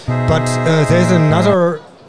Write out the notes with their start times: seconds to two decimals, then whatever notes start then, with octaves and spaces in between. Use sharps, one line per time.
0.07 B2 D#4 G#4 C5 E5
0.89 A#2
1.30 A2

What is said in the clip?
But uh, there's another